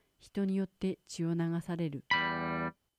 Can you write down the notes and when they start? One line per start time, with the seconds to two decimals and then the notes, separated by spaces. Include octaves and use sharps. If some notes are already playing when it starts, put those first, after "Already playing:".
2.11 E2 G3 B5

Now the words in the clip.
人によって血を流される。